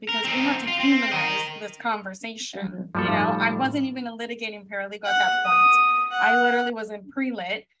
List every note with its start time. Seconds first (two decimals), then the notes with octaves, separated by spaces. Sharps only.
0.09 A#4
0.24 C4 D#4
0.67 F4
0.80 C4
1.12 A#4 D#5
2.95 G2 F3 G3 F#4 A4
3.08 A2 D#4 F5
5.05 F#5
5.45 D#6
6.11 F#5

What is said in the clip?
because we have to humanize this conversation. Mm-hmm. You know, I wasn't even a litigating paralegal at that point. I literally was in pre lit.